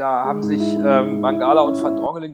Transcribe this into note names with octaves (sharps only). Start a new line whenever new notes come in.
G#3
G#2
E4
G#2
G#3
G#2
E4
E4
C#4
E4